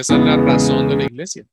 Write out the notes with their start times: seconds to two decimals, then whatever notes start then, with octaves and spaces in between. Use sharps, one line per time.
0.09 E2 C#3 E3 G#3 B3
0.47 E2 C#3 G#3